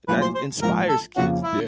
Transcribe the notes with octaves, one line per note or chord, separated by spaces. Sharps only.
B1 A2 F3 A#3 B4
C5
C5
A#1 G#2 F3 A#3 A#4
A4
F2 C#3 F3 A#3 C#4 F#4
E4